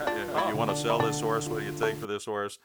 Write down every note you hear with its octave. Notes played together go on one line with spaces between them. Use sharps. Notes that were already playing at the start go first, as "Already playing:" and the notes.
D4 F4
E4
D3
D4
E4
D3 D4
F4
A3